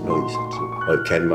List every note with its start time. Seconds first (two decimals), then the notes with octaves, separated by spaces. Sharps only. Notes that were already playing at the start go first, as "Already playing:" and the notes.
Already playing: A#2 A3 D#4 F#4
0.10 C6
0.35 C6
0.53 C#6
0.72 C#6
0.81 F#6
0.90 F6
1.09 F6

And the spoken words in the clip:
i Paris altid. Og i Cannes var